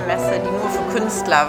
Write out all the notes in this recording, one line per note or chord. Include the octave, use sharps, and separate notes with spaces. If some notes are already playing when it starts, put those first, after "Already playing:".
Already playing: B2
E5
B3
E5
D5
G3
B4
B3 G4
G4
F#4
G3
A4
G3
G4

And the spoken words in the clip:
Messe, die nur für Künstler